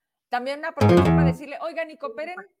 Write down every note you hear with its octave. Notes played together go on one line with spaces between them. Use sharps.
G#2
F3
F#2
E2